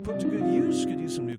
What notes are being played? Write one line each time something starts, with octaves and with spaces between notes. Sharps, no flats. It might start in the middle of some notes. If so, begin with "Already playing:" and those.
Already playing: G3
D5
C3
D#4
C3 F4
C3 D#4